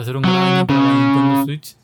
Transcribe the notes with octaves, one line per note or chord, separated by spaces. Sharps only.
F#3 F#4
C#3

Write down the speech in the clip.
a ser un gran año para la Nintendo Switch.